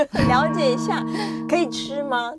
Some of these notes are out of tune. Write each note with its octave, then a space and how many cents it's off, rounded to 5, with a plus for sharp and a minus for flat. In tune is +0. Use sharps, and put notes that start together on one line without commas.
D#3 +45 A#3 -20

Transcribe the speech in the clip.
了解一下，可以吃吗？